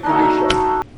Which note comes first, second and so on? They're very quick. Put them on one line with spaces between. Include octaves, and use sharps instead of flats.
D4 D#4 A3 F#3